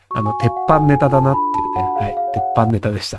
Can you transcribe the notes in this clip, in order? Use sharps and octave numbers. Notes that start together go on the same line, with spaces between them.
F#4 C#6
G#5
F#4 F5
F#5
A4 G#5
G#5
F4
A5
D4 B5
A5
F#4
F#5
G#4 F5
F5
C#5
F#5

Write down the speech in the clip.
あの、鉄板ネタだなっていうね。はい。鉄板ネタでした。